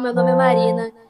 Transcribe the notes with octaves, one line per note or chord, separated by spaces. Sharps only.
F3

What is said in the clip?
Meu nome é Marina.